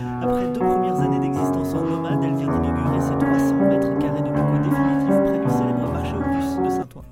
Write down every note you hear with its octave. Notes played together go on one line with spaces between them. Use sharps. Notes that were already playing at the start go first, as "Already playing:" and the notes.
Already playing: B2
B3
F#3
C#3
F#2
E3
C#3
E2
F#1
C#4
G3
D3
D2
C#4
G3
B2
E2
C#4
F#3